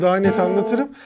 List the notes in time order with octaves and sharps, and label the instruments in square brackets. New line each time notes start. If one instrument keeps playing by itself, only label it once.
[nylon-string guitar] A3 A#3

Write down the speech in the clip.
daha net anlatırım.